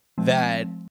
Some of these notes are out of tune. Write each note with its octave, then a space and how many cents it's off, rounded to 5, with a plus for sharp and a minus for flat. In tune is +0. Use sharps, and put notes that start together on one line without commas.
F3 +0 G#3 +35 C4 +0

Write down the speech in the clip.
that